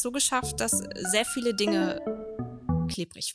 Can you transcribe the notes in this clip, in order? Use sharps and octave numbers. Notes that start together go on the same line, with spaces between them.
D2
G2
F#5
F6
E4
D4
A3
B2
E2